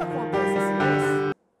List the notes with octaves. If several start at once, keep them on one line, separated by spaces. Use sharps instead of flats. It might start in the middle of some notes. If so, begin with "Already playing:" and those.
Already playing: D#3 F3
D#3
G3 G4
G3
D3 G4
D3